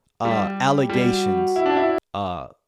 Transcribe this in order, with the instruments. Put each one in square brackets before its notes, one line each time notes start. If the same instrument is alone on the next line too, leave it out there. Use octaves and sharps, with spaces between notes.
[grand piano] G3 [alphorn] G4
[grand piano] G3 [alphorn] F#4
[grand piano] E4
D4
E4